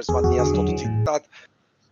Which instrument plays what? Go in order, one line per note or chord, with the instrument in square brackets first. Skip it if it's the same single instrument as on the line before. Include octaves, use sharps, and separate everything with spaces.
[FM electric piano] E2 G#4
E2 F#4
D3 G#4
F#3
E3
A2